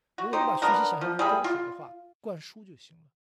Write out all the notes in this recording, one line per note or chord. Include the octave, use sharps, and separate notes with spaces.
F#4
D#4 G4 C5
B3 D4 A#4
F3
G3 G#4 B5
F4